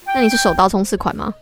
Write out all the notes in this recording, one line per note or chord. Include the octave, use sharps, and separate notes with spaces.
G5